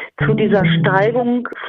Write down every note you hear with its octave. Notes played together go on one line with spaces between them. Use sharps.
D3
A3
G#3
F#3
E3
C#3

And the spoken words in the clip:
zu dieser Steigung,